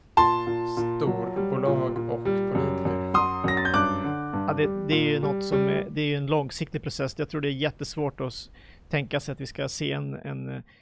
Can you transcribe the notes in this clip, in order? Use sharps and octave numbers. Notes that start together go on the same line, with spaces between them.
A#2 A5 C6
A#2
A#2
F#3
G3
A#2
A#2
G3
F#2
F#2
F#3 C6 D#6
F#2 A#6
A6
G6
G2 D6 F#6
D3
G2
G3
A#2
G3
G3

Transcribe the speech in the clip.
storbolag och politiker? Ja, det, det är ju något som är, det är en långsiktig process. Jag tror det är jättesvårt att tänka sig att vi ska se en, en